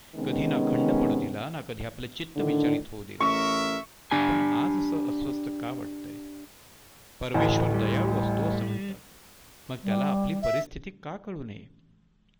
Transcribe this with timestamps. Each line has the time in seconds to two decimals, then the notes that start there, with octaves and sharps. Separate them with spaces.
0.15 C3 D#3 G#3 B3 C#4
2.36 A2 D3 D#3 D4
3.20 A1 A#4 E5 C#6
4.11 D4 G4 G#5
7.34 A1 D2 A2 E3 F#5 A5
7.74 G3
9.83 G3
10.42 E5